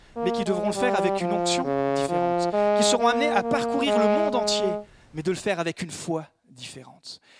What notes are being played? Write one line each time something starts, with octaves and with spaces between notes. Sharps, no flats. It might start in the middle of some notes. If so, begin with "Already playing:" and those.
A#3
G#3
G3
F3
C#3
F3
G#3
A#3
A#3
G#3
G#3